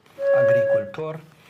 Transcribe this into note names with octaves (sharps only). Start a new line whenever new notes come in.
C#5